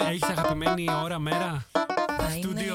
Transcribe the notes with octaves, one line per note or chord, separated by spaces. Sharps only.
C#4 D#4
D4 E4
E4
D#4 F4
E4 F#4
E4 F#4
D#4 F4
D4 E4
F#4
D#4 F4
D4
C#4 D#4